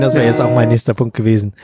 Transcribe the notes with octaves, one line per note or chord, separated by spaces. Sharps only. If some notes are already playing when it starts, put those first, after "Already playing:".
Already playing: D#4
D#3 F#3 B3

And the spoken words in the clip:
Das wäre ja. jetzt auch mein nächster Punkt gewesen.